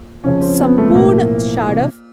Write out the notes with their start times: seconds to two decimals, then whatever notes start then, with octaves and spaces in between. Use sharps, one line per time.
0.24 F2 C#3 F3 C#4
0.42 C4
0.60 B3
0.78 A3
0.90 A3
0.95 B1 A2 F3 A#3
1.66 C3 E3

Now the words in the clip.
संपूर्ण शाड़व